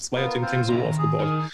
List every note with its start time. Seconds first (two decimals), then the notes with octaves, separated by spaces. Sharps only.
0.15 B3 F4 A#4
0.42 C4 F4 C5
0.69 A#2 C#3 E4 A#5
0.85 D#3
0.98 G#4
1.19 D#3 D#4 A#4